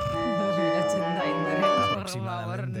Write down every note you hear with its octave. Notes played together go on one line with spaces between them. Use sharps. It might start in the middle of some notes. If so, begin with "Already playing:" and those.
Already playing: D5
E3
G#2
E3
G#2
E3
G2 C#5
D#3 F#3
G2 D5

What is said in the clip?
2083, por favor, Aproximadamente.